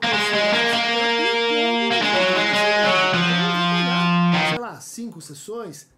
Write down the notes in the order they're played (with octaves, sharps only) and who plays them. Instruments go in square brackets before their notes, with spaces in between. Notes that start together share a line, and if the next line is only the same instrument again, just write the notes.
[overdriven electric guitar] A#3
G#3
G#3
A#3
A#3
A#3
G#3
F#3
G#3
G#3
F#3
F3
D#3